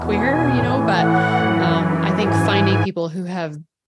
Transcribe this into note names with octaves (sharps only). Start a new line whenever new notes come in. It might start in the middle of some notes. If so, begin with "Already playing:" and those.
Already playing: E2 B2
G#5
A2 E3
F#5
F#2 E3
G#2 E3 G#5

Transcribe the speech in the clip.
queer, you know, but um, I think finding people who have